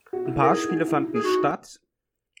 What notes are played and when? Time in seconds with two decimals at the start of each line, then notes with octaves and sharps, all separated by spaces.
0.13 F#4
0.25 E4
0.42 A#4
0.49 D#4 G#4
0.69 F#4
0.87 E4
1.06 E4
1.15 G#4
1.24 D#4 F#4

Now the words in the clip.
Ein paar Spiele fanden statt.